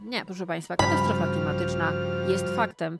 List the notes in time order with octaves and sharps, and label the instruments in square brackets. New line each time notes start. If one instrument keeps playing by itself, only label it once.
[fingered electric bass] G2 C#3 [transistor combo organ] F3 G3 F6 [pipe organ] F#4 C5 [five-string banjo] B5